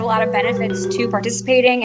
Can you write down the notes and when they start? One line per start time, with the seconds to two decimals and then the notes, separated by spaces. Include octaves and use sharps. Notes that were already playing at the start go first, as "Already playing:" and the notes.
Already playing: A#2 F#3
0.16 B4
0.35 B4
0.43 A#2 G3 A#4
0.57 G4
0.70 F#4
0.84 G4
0.98 A#2 G3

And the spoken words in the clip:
a lot of benefits to participating